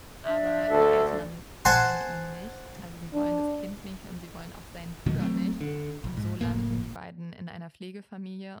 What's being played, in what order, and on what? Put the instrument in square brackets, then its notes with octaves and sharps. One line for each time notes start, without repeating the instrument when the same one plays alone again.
[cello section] D4 [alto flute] E5
[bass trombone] D2 [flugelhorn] A4
[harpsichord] C5 F#5 G#5 A5 C6
[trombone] D4
[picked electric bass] E1 B2 D#3 F#3
F#3 A3 A#3 C4
D3
B1
G#2
F#1 F#2 A2 A#3